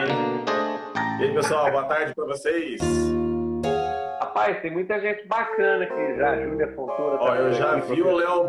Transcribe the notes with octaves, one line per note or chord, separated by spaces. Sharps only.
B2 D3 A#3
A3 D4 G#4 C5 D5 D#5
A1 G5 A5 A#5
D#2 F4
G#4 C#5 F5 F#5 G#5
A4
A3 C4 F#4 A#4 C5
C2
C#5 D5 E5 G#5 C6
F4 G4 A4 C5 D5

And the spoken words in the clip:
hein? E aí, pessoal, boa tarde para vocês. Rapaz, tem muita gente bacana aqui já. Júlia Fontoura. Tá Ó, eu já aqui, vi o Léo